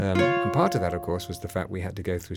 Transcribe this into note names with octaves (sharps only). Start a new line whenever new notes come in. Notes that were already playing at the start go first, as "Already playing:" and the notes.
F4 C#5